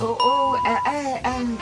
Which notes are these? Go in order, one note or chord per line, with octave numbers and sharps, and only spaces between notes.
B5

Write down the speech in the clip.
Oh, oh, uh, uh, um.